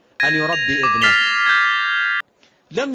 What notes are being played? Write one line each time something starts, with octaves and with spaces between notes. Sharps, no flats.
G#6 A#6 D#7
F7
D6
F6 A6 B6 C7 F7 G7
G6 G#6